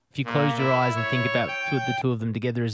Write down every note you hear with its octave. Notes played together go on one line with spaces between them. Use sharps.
A#2
E4
C#5
G5